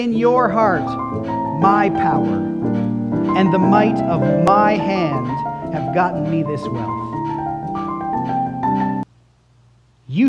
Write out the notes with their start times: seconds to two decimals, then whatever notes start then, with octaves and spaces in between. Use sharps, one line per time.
0.11 D3 A3 E4
0.36 D5
0.49 E5
0.61 A#2 A3 C4 E4 F5
0.74 G5
0.87 D6
0.99 C6
1.12 A2 E3 A3 C4
1.28 A#5
1.45 A5
1.61 E3 A3 E4 G5
1.95 G5
2.11 E3 G3 A#3 D4
2.62 A#2 G3 A#3 D4
3.12 E3 G3 D4
3.29 C6
3.46 A#5
3.62 C3 G3 A#3 E4 G5
3.74 F5
3.87 G5
3.99 E5
4.12 E3 G3 D4 E5
4.22 C5
4.29 D5
4.46 C5
4.62 E3 A#3 D4 D5
4.79 A5
4.95 D6
5.12 D3 A3 D4 C6
5.29 A#5
5.46 F5
5.62 F3 C4 E4 E5
5.75 G5
5.88 F5
6.00 E5
6.12 A#2 G3 D4 D5
6.29 D5
6.46 C6
6.62 A#2 A3 E4 C6
6.76 A#5
6.88 C6
7.00 C6
7.13 D3 A3 E4 A#5
7.29 A5
7.38 G5
7.46 F5
7.62 E3 G3 D4 G5
7.75 D6
7.88 C6
8.01 G5
8.13 C3 F3 A#3 A5
8.29 G5
8.46 G5
8.63 C3 G3 D4 A5
8.80 A5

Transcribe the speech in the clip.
in your heart, my power and the might of my hand have gotten me this wealth. You